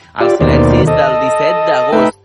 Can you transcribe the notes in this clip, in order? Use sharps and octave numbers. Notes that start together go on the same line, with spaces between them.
F4 G4 D5
D#2 B2 D#3 C5 D5
A4 D#5
A3 D#4 B4 E5 G5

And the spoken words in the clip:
els silencis del 17 d'agost.